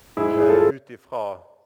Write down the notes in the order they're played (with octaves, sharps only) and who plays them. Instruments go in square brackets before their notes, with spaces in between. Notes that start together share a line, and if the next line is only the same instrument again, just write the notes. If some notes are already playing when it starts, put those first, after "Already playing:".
[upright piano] G#2 E4 G#4
G#2 G#4
F4 A4